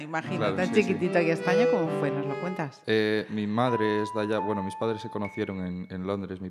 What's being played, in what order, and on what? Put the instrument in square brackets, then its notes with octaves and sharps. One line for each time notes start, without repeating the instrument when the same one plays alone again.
[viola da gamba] A#2 D3
A#3 C#4
G3 E4
E3 B4
D3 G3
G#4
[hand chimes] B5
A5
C#7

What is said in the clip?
imagino, Claro, tan sí, sí. chiquitito aquí a España, ¿cómo fue? ¿Nos lo cuentas? Eh, mi madre es de allá, bueno, mis padres se conocieron en, en Londres, mi